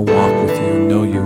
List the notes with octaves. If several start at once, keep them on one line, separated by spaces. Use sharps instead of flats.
A#2 G3 B3 E4 A4
E3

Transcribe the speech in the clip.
walk with you and know you